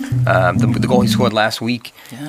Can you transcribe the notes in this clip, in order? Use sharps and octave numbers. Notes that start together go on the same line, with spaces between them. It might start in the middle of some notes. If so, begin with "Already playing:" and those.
Already playing: B3 C#4
B2
B2 A#3 C4
A3 B3
G#3 A#3
G3 A3
A#2